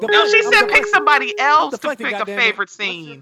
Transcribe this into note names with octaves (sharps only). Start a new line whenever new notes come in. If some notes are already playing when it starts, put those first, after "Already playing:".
G#4 G#6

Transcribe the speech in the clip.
go- no, she I'm said pick deflecting. somebody else to pick a goddammit. favorite What's your scene.